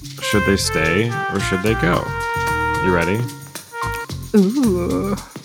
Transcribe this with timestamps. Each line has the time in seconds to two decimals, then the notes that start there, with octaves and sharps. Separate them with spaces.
0.23 C5
0.66 A4
1.10 G4
1.39 F4
1.69 G4
1.98 A#4
3.73 A#4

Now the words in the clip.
Should They Stay or Should They Go? You ready? Ooh.